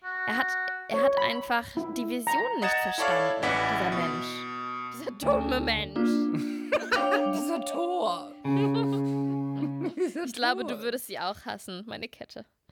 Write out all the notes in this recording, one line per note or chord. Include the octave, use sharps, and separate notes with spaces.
F#4
C#5
B5
E4
A#5
D#5 F#5 A#5 G#6 A6 E7
E4 A4 C#5 D5 F5
A1 E3 E4 D5 F#5 B6
B2
D2
A#3 D4 F4
D4 C#5 F5 G5 D6 F7
C#3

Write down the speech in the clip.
Er hat, er hat einfach die Vision nicht verstanden, dieser Mensch. Dieser dumme Mensch. Dieser Tor. Ich glaube, du würdest sie auch hassen, meine Kette.